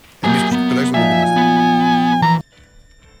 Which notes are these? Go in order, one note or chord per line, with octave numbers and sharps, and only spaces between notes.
F#2 A#3 G4 G#5 G6
B3
A#2 F3 D#4 E5 G#5
B3
E3 A#5